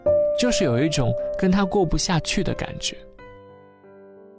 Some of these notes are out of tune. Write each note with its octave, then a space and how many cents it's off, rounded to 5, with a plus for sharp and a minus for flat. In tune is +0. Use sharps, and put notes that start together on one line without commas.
D5 +15